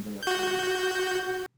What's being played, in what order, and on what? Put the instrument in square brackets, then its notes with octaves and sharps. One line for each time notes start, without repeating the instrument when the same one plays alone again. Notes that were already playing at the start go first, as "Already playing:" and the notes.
[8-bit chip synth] F#4 G6